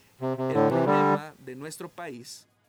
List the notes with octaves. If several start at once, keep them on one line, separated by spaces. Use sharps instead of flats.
C3
C3
A2 D3
C3 E3
D3 G3